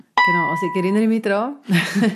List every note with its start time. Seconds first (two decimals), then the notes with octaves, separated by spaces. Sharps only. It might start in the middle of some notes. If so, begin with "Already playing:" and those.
0.17 B5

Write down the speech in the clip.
Genau, also ich erinnere mich daran.